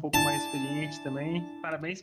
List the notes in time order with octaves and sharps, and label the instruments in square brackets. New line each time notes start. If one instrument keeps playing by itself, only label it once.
[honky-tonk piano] D4 E4 G#5 [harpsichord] A5